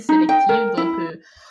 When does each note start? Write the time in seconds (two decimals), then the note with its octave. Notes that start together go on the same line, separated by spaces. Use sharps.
0.09 D#4
0.29 G5
0.49 A#4
0.77 E4